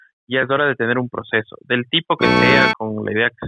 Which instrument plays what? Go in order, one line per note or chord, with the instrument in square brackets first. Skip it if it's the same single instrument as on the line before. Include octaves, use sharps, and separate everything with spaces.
[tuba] B1 [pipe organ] A3 C#6